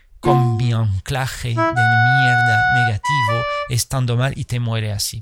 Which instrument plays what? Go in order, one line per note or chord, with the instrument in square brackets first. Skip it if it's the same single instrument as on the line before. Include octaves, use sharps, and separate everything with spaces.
[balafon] A#3 F4 F#5 C6
[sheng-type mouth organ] E4
F#5
B5
D5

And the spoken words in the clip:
con mi anclaje de mierda negativo estando mal y te muere así.